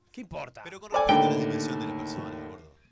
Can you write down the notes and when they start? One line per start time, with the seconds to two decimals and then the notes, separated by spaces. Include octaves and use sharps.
0.92 A4 D5 G#5
1.09 D#2 A2 D3 G5